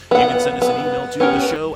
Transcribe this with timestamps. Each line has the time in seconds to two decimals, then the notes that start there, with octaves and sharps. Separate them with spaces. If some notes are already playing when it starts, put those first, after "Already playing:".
0.11 B3 F#5
0.62 B3
1.20 B3 C#4 G4 A#4